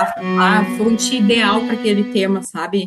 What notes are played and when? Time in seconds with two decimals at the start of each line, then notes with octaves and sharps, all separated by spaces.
0.18 F#3
0.67 B3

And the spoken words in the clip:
a, a fonte ideal para aquele tema, sabe?